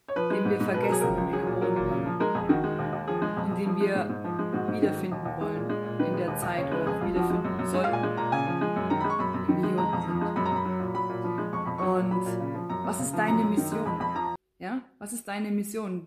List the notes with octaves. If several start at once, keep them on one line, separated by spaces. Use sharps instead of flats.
C#5
F3 B4
G#3
G#2
G#2
B2 B4
A#4
F#3 G#4
C#2 A#4
C#2
F#3 G#4
A#2
F#3 A#4
A#2
C#3
F3
G#3 A#4
F2 G#4
D#3 F#4
G#3
D#2
D#2
F3 G#4
G#3
F2
F2
F3
G#3
G#2
G#2
F3
G#3
G#2 F#4
G#2
D#3
F#3
D#2
D#2
G#3 G#4
A#2
G#3
A#2
D#3 B4
G#3
D#2
D#2
C#3 C#5
G#3 B4
F2 G#4
F2 F4
F3 F#4
G#3
F#2
F#2
G#3 G#4
F5
A#2
G#5
G#3
A#2 A#5
C#3 G#5
F3
G#3
F#2
D#3 A#5
B5
G#3
C#6
F#2 B5
F#2
D#3
G#3
F2 A#5
F2
F3
G#3
F#2 B5
A#5
F#2 B5
F#3
A#2
F#3 B5
A#2
F3
G#3
F2 C#6
F2 B5
F#3 C#6
A#2
F#3 B5
A#2
C#3
F3
F#2 A#5
F#2
C#3
F3
F#2 A#5
F#2
D#3
G#3
F2 B5
F2 B5
F3 A#5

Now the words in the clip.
Den wir vergessen, wenn wir geboren werden. Und den wir wiederfinden wollen in der Zeit oder wiederfinden sollten, wenn wir hier unten sind. Und was ist deine Mission? Ja, was ist deine Mission?